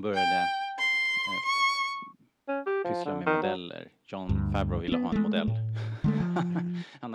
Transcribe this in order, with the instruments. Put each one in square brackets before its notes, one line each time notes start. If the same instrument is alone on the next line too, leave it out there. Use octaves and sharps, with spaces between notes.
[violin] G5
C6
C#6
[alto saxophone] C#4
G4
F3
D3
D#3
F#3
[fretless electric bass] D2 G2
B3 C#4
G#3 A3
A2
D3 G#3 A3
F3